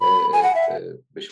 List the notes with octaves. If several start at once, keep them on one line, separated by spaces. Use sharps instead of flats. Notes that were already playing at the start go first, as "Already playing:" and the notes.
Already playing: B5
G#5
F#5
E5